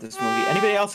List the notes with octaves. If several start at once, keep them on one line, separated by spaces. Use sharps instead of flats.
G4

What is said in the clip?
this movie? Anybody else